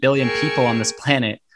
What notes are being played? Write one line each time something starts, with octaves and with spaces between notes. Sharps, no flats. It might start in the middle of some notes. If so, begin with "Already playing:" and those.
G#4 A#4 G5 G#5 C#6 E6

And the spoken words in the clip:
billion people on this planet,